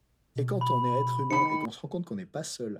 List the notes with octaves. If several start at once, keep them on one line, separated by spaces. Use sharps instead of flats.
B2
B5
D#3 B5 C#7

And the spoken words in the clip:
Et quand on est être humain et qu'on se rend compte qu'on n'est pas seul